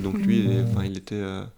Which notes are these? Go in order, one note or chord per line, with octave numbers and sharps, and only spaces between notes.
G3
A#2
F#2